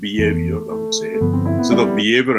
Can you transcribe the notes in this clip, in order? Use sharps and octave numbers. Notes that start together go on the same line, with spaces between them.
F2 E3 A3 B3
A3
A3
G2 D3 F3 B3
C4
E4
B3
G3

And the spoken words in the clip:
behaviors, I would say, set of behavior